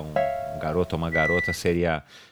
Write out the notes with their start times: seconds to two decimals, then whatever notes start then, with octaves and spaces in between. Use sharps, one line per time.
0.16 C#5 E5 F5
1.12 B6